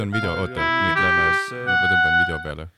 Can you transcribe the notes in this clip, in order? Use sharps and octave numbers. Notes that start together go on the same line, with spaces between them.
F5
E4
G4
F#5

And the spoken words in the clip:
on video, oota, nüüd läheme, äh, ma tõmban video peale